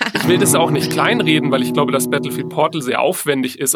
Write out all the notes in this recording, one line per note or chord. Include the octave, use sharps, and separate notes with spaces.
E2 B2 D#3